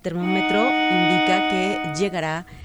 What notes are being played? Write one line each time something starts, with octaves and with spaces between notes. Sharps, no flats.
D#4 F#5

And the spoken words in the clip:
termómetro indica que llegará